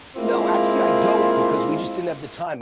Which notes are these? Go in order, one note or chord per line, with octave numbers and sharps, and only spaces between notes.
G#3 A#3 C4 E4 F4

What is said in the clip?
No, actually, I don't because we just didn't have the time.